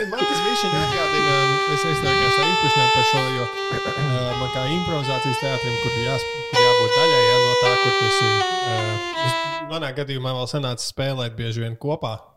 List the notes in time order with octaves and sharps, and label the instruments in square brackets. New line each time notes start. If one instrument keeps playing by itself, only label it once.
[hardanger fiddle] G#4
G4
G4
A4
G4
G4
G#4
A4
A#4
B4
B4
G4
F#4
F4
E4